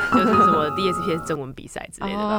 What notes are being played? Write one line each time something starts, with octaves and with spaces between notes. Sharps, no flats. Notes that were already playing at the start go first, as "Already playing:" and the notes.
Already playing: F6
E6
D#6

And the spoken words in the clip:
就是什么 DSPS 征文比赛之类的吧？